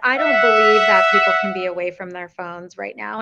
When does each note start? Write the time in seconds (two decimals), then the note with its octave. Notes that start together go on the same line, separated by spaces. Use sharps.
0.17 E5 F#5